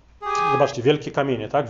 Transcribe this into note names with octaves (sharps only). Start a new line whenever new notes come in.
G4 G#4 G#5